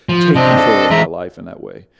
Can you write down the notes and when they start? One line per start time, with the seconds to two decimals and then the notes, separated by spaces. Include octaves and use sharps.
0.09 F3
0.35 C3 C4 D4 D#5
0.58 A4
0.91 E3 G#3 E5 A#5